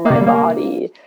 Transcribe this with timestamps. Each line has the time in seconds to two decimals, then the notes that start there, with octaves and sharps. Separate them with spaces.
0.05 A#3
0.10 C3
0.16 A#3
0.21 G3
0.27 A#3